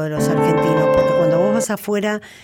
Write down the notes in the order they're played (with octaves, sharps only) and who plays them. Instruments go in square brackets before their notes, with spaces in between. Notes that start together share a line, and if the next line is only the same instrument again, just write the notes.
[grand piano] D3 A3 C4
A4
C5
C5
C5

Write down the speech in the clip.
de los argentinos, porque cuando vos vas afuera,